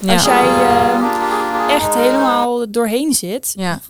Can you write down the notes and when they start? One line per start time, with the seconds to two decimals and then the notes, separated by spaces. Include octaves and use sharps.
0.24 G3 A#3 F4 G#4
1.00 A#3 D4 F4 G4
1.21 G4
1.31 G#4
1.40 G4
1.54 G4
1.59 G#4
1.78 G#3 D#4
1.97 A#4
2.18 C5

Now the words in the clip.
Als jij uh, echt helemaal doorheen zit, ja.